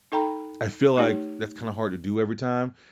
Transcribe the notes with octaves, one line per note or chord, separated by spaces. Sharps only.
D#4 A4 G5 A#5 B5
A3 D#4 G4 C#5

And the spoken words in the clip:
I feel like that's kind of hard to do every time.